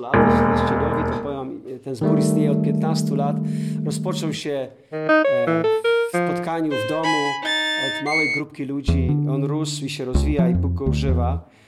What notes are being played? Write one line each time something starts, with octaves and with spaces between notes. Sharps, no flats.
E1 D#2
D#3 G3 A3
D#3
D#4
C#5
E3
A4
A#4
F3
C5
G#5 B5
D#4 A6
C7 C#7
E2
D3
C#2
F3
F2
D2
E2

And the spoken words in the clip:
lat. Jeśli jesteście nowi, to powiem, ten zbór istnieje od 15 lat. Rozpoczął się e, w spotkaniu w domu od małej grupki ludzi. On rósł i się rozwija i Bóg go używa,